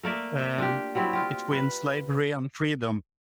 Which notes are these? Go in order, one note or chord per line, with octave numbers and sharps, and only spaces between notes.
A3 A#3 D5 E5
E5
D4 F4 G4
F#3 G3 C4 E4
F4 G4
B4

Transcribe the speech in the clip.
um, between slavery and freedom.